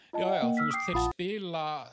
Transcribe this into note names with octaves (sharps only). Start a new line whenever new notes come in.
F4 D#5 A5
D#5 F#5 G5
A#3
E6 F6 B6
G5 D6 D#6 C7
A#1 F4 F#5 A5 B5 D#6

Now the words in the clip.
Já, já, þú veist, þeir spila